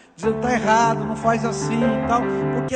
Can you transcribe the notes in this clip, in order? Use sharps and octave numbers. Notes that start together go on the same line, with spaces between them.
D2 A3 A4
D2
G3
D3
D2
D2
G3
D3
D2 C4 C5
D2
G3
D3